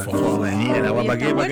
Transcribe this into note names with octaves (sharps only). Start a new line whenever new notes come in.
C3 D#3 G3 D4
C3 D#3 G3 D#4
C3 D#3 G3 D4 E4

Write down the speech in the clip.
fome. mira, la Fome, weá,